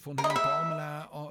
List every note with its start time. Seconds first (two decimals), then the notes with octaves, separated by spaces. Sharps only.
0.18 A#4
0.24 D#5
0.30 B5
0.36 E5